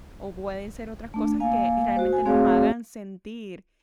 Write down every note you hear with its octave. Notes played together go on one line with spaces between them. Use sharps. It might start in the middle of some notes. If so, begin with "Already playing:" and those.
A3 D4
A#3 F5 G#5
F#4 C5
G#5
A3 C4 F#4 G#4 C#5 F5